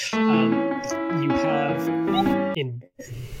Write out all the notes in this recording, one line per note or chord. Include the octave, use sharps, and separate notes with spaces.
A3
E3
C#4
C#4
E4
E4
C#4
A#3
E3
E3
G3
C#4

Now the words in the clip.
Um, you have in